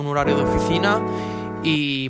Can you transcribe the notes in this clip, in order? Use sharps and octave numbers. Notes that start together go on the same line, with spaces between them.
G#2 F#3 A3 B4
B4
A4
F#4
F#4
F#4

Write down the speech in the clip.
un horario de oficina y